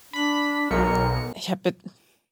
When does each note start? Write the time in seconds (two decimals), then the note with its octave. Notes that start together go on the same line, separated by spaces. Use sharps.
0.13 D4 B5 B6
0.71 B1 A#4 C#7